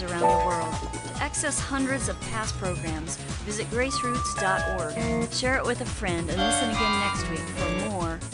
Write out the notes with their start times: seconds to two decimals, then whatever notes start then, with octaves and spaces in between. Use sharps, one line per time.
0.20 B4 D5 E5 G5 A5
3.88 D6
4.38 D5 E5 G#5
4.96 F2 D#3 A#3
6.36 D4 C#5 F5 F#5 G6
6.74 G5 B5 C6 D6 D#6 F6
7.15 E3 F#3 F#4
7.53 D2 D3 E3 C#5 D6